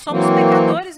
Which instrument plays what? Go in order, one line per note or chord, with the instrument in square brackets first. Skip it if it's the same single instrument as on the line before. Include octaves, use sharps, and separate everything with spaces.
[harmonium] E3 F#3 A#3 C4